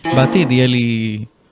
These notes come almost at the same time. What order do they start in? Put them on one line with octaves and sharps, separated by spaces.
E3 F3 A#2